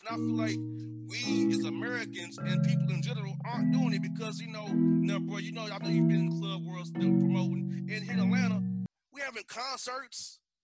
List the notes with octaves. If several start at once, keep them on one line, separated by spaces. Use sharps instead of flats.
A#2 A#3 D#4
B2 G#3 C#4 E4
C#3 E3 G#3
E3 G#3 B3
E3 G#3 B3 E4
E3 A#3 E4
C#3 F#3 A#3 E4
A#2 F#3 A#3